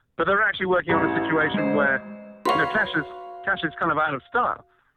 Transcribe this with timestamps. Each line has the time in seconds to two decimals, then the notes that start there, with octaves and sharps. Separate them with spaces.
0.89 A1 G3 E4 A#5
1.54 G#3 C5 D#5
2.45 F#4 B4 C#5 F5 C6 C#6 F7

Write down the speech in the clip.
but they're actually working on a situation where, you know, cash is cash is kind of out of style.